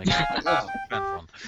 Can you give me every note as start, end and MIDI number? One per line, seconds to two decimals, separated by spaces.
0.10 0.34 77
0.10 0.34 80
0.46 0.59 76
0.46 0.59 78
0.46 0.59 80
0.46 0.59 86
0.46 0.59 89
0.68 0.84 79
0.92 1.16 67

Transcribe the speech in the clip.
Ik ben Ja. fan van.